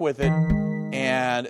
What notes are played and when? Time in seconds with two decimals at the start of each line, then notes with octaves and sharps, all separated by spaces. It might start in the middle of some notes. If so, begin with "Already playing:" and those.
0.22 D#3 E3 B6
0.50 G#3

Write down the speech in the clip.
with it. And